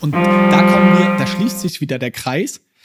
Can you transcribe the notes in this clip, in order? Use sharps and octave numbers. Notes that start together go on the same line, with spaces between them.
F3 G3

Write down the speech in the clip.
Und da kommen wir, da schließt sich wieder der Kreis.